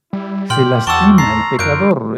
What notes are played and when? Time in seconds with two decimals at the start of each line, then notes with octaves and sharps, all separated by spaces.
0.13 G3 E4
0.50 A#2 G4 G5 C6 F6 F#7
0.87 E2 F#4 D5 G5 A5 C#6 E6
1.18 A5 A#5 C7
1.59 F#2 D4 F4 A#4 G6 D7